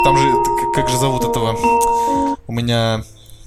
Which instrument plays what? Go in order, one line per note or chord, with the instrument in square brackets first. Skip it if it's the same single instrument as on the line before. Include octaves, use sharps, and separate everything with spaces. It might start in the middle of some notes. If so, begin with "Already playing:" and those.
Already playing: [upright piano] F4 [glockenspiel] A#5
[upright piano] G#4
D#5
A#3
[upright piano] A#3 [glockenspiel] A#5
[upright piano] C#4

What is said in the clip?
Там же, как же зовут этого? У меня